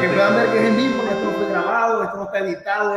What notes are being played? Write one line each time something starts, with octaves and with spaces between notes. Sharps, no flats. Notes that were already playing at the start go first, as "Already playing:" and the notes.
Already playing: C5
E4
C3
E4
C3
G3
A3
G4
E4
G4
G4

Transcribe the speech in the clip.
que puedan ver que es en vivo, nuestro fue grabado, esto no está editado,